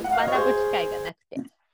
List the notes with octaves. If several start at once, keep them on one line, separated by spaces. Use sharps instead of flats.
F#5
F5
D#5
C#5
G#4 C5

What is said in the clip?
学ぶ機会がなくて。